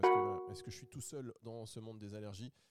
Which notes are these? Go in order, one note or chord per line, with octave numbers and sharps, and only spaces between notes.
F#4 A#4 F#5 B5